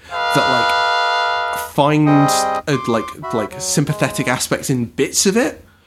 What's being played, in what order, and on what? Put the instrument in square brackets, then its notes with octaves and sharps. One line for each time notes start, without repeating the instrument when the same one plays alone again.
[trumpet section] G4 A4 B4 D#5 F5
[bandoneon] G3 C4 G#4 D#5 G5 D#6
C6 D6
F#4 E5 B5
F#3
G#3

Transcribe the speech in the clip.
that like find uh, like like sympathetic aspects in bits of it